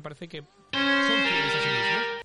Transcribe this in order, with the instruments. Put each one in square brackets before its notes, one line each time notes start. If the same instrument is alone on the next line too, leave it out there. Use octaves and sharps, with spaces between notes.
[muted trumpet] C#4 [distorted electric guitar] C5
[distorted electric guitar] G3 [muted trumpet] A#4